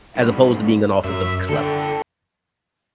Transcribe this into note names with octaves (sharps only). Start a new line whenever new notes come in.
B1 G2
F#2 E5
D3 A4 G5